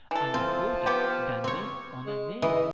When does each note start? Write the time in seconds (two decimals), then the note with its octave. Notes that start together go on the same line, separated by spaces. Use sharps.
0.11 E3 A4
0.34 F3 C4
0.86 B3 G4
1.44 C4 C#5
2.06 G#3
2.42 E3 D#5